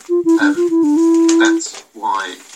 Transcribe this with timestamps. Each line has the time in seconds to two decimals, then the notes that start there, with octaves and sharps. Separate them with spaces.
0.09 F4
0.25 E4
0.41 D4
0.56 F4
0.70 E4
0.83 D4
0.96 E4